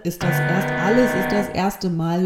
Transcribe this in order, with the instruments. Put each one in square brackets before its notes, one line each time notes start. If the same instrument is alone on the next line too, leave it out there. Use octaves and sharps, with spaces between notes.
[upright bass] D3 F4 [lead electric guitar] D#3 B3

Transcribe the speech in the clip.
ist das erst alles ist das erste Mal.